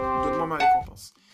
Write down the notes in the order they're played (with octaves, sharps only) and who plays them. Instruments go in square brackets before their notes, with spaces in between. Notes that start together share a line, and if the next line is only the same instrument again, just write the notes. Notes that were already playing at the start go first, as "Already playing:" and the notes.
Already playing: [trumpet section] C4 G4 C5
[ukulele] F#5 A5